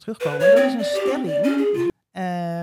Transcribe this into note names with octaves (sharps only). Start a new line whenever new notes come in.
B4
C#5
C4
D5
G4
C4
D5
C#4
G#4
F4